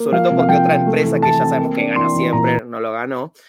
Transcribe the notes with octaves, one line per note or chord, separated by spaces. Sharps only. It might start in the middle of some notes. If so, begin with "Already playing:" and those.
Already playing: A#3
F3 F5
C3
F5
F3 G5
C3
A3
E3
E3 A5
C4
A#3
D4
E3 C6
E3
A#2 A#5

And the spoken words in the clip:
Sobre todo porque otra empresa que ya sabemos que gana siempre no lo ganó.